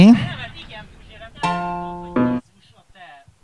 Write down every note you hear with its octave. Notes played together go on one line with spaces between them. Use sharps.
F3 A5
B2